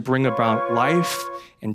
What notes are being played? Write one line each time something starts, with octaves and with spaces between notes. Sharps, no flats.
F4 B4 C#5 C#6